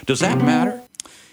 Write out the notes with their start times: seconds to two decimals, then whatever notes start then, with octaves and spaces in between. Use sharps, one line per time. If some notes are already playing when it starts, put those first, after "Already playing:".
0.21 F3
0.30 C3
0.40 B3